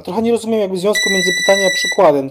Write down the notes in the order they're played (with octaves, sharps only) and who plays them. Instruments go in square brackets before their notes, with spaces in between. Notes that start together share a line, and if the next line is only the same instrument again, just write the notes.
[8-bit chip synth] B6